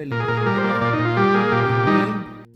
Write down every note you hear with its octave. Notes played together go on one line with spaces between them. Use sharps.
A#2 A#4
G#4
A#2 A#4
G#4
G3 A#4
C5
A#3 D5
A#2 D5
D#4
A#2
F4
G3 G4
A#3 G#4
A#2 G4
A#2
G3 D#4